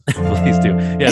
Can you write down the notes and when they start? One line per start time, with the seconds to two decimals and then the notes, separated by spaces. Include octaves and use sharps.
0.16 F2 D3 F3
0.25 F5
0.35 E5
0.43 F5